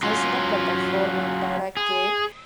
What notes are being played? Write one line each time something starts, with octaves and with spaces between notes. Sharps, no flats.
F#3 C#4 F4
G#4